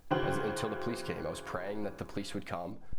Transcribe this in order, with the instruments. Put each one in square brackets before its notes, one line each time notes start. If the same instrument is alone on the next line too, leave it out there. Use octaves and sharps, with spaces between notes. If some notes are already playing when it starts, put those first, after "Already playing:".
[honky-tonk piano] C#3 E3 F#4 C5 G5 F#7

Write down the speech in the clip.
as, until the police came. I was praying that the police would come